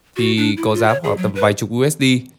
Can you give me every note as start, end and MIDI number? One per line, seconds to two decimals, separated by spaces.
0.16 0.32 66
0.37 0.51 62
0.57 0.70 64
0.74 0.85 65
0.88 0.97 73
1.04 1.17 68
1.17 1.29 54
1.35 1.47 71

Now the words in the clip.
thì có giá khoảng tầm vài chục USD.